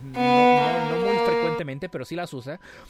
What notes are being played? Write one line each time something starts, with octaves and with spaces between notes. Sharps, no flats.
B3
A#3
A#3